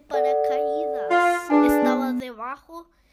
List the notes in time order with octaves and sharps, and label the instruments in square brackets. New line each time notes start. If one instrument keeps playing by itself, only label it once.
[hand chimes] A4 D5 F#5
[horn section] F4
[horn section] D4 [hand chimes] G#4 B4 G#5
[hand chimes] B3